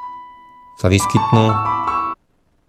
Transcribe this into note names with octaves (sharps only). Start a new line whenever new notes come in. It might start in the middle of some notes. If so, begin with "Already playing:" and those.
Already playing: B5
B5 D6
A5 C#6
F#5 A5
C#6 E6
B5 D6
C#6 E6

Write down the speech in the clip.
sa vyskytnú.